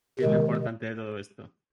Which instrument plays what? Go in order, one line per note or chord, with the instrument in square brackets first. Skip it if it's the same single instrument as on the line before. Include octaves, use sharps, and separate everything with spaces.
[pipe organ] C3 D#3 G#3